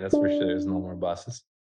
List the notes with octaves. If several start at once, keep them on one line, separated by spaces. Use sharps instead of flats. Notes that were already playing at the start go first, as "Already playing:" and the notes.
D4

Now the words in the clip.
That's for sure. There's no more buses.